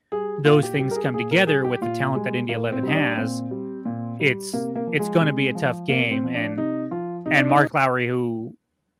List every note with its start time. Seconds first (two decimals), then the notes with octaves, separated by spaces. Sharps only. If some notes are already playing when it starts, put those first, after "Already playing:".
0.12 G3 G#4
0.45 A#2 F4
0.63 G4
0.79 G3 G4
0.91 A#4
0.96 G#4
1.14 A#2 G#4
1.31 A#4
1.47 G3 G#4
1.65 G4
1.81 A#2 F4
2.15 G3 G#3
2.49 A#2 A#3
2.72 C4
2.83 G3 D#4
2.95 D4
3.17 A#2 C4
3.51 G3
3.85 A#2
4.20 G3
4.53 C3 A#3
4.75 A#3
4.87 F3
4.99 G#3
5.21 C3
5.55 F3
5.89 C3 A#3
6.11 C4
6.24 F3
6.35 D4
6.57 C3 D#4
6.91 F3 F4
7.26 C3 D#4
7.37 D4
7.49 D#4